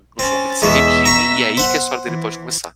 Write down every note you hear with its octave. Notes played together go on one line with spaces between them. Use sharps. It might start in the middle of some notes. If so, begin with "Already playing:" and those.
C4 C#4 A6
E2 B2 G#3 C#5 E5 E6
A#5 C#6
C5 F#5
E3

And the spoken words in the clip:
No Zuko ele se redime e é aí que a história dele pode começar.